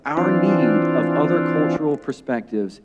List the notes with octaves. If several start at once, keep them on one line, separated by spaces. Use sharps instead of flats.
E3 C4 D4 F4